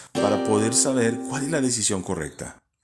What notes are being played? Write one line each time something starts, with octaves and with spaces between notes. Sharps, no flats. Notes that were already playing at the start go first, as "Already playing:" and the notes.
C4 F4 G4 A#4 D5